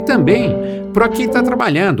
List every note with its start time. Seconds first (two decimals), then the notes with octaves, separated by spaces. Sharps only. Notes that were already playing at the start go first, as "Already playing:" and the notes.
Already playing: G3 A3
0.10 B3
0.27 G3
0.98 A3
1.28 C4
1.35 B3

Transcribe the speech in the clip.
também para quem está trabalhando.